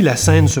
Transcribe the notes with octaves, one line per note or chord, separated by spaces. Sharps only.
G2